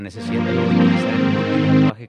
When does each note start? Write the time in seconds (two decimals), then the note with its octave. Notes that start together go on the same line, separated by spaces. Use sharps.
0.12 G2 F3 A#3
0.51 C4
0.93 G#2 D#3